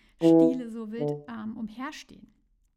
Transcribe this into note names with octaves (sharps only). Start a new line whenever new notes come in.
E3
D3